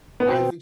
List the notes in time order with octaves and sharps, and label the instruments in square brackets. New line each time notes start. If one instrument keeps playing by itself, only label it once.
[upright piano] B3
B2 C4